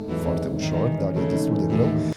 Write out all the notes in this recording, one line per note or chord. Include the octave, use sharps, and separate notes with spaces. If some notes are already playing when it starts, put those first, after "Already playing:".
Already playing: G#1 G#2 A3
E2 E3 F#3
G#1
G#2
G#2 D#3
E3
C#4
C#3 A3
G#2
E3
D#2 A2
D#3